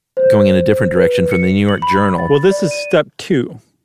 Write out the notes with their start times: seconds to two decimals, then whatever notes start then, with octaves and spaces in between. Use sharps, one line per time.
0.17 C5
0.96 B4
1.31 C#7
1.69 F#7
1.82 B5
2.18 A6
2.51 D5
2.71 D#7